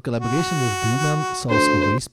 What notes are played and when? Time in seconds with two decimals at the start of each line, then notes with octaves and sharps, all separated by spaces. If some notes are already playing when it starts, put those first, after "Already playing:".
0.19 F#4
1.50 D2 C5